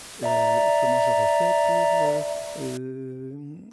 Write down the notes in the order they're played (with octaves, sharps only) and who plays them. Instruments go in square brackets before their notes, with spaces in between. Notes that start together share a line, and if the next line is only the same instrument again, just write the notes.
[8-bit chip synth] D5 E5 A#5